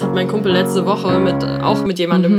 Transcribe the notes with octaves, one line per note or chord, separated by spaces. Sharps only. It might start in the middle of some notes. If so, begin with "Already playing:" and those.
Already playing: C#3 F#3 A#3
C#3 F#3 A#3
C#2 C#3 G#3 C#4
C#3 G#3 C#4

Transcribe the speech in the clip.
hat mein Kumpel letzte Woche mit, auch mit jemandem mhm.